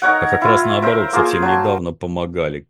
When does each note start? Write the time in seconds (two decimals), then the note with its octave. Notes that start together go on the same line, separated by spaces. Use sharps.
0.02 D#4 A#4 C#5 F#5
0.41 E4 F4 E5
0.82 A#4 C5 E5
1.13 A#3 F4 G#4
1.42 F#3 A5